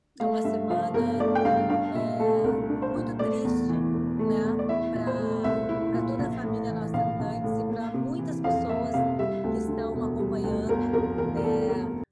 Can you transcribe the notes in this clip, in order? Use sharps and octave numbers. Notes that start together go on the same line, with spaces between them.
A3 F5
G2 E5
F3 F5
G1 A#4
A3 D5
G5
G2 F5
D4 F5
A#2 E5
A3 A4
C2 A#4
D4
C5
A#2
A3 D5
E2
E3
E1
A3
E2
D5
E4 E5
A#2
C5
A3
C2 E5
E4
A#2
A#1
A2
E3
A#1 F5
A#1
A2
A#3
C3
E3
F2 F5
A#3 E5
C3 F5
G3 E5
D2
D3
E1
G3
D2
G1 A#4
F2 A#4
E3 A#4
A#4
G1 A4
G1 A#4